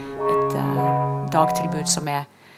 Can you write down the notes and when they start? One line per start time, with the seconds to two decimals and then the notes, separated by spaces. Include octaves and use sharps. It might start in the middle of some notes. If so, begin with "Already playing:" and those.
Already playing: C#3
0.17 G#4 D#5 A#5 C#6
0.75 B4 D#5 F#5 B5
1.34 F3 B4 D#5 F#5 B5